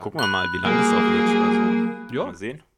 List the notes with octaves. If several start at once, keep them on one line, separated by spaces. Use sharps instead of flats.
B5 F#6
F#3 G3 A#3 G#4